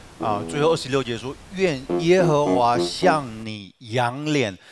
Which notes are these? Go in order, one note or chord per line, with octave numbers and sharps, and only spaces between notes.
E2
F2
F2
F#2
F2
F#2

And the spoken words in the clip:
啊，最后二十六节说：愿耶和华向你仰脸。